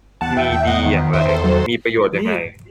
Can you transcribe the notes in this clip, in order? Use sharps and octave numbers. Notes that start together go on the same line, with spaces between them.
E2 F#5 A5
E2 E5 G5
E2 E5 G5
E2 D#5 F#5
D#3
D#3
E2 C5 E5
D#3 A4 C5
F#3 A4 C5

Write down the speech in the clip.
มีดีอย่างไรมีประโยชน์ยังไง